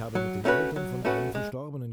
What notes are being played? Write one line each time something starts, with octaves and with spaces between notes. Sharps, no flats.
F#3
A3 C#4 F#4 B4
F#3
A3 C#4 F#4 B4
G#3